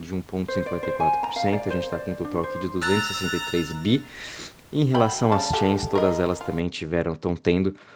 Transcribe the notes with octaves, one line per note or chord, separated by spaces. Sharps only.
C5
D5
C5
G#5
A#5
F5
D5
C5
D5
D4
C5
A#5 E6 F#6 A6
F#3 G5 B5
C#3 G3 A5
G#3 G4 A4
A#4 D#5
F4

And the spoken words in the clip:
de 1,54%, a gente está com um total aqui de 263 bi. Em relação às chains, todas elas também tiveram, estão tendo